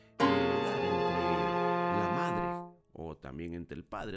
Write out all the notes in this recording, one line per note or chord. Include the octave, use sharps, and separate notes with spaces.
C3 A#3 C#4 G#4 A5
F3